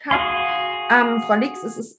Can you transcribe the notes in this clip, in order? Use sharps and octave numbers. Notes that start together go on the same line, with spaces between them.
F#4 G#4 F5 C6